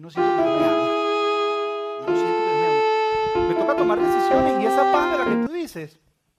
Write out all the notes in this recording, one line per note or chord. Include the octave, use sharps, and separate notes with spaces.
F4 G4
E4
D#4 G#4
E4
F4 A4
F4
E4
F4
F4 G4
C4
G4
F4
A#3